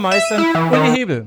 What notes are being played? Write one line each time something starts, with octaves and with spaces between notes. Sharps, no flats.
E5
D#7
E4
E3
D#3